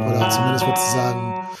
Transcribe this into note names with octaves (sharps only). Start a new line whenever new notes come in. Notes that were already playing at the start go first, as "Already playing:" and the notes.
Already playing: A2
F#3
F#3